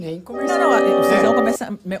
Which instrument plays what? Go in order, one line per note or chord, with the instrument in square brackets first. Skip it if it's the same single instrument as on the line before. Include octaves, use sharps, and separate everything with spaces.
[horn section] B3 C#4 G4 D5 D#5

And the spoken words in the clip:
nem comercializa. Não, não, vocês é. não